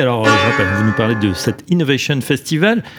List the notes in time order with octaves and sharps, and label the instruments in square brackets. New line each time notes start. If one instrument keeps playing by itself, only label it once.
[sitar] C3 C#4 A4